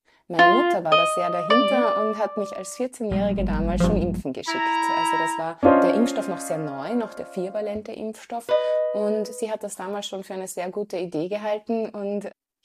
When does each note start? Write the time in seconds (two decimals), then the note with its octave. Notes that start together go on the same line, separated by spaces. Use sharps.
0.39 F4
0.92 D#5
1.50 D5
3.11 A#1 G3 G#3
3.37 G1
3.80 G2 F3
4.48 E4 A#5
5.63 C#4 D4 F4 C5 D#5
8.49 B4 D#5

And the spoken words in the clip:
Meine Mutter war da sehr dahinter mhm. und hat mich als 14-Jährige damals schon impfen geschickt. Also das war der Impfstoff noch sehr neu, noch der viervalente Impfstoff. Und sie hat das damals schon für eine sehr gute Idee gehalten und